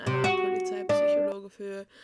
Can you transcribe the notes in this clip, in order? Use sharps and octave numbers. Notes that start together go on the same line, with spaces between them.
C3
F#4
D4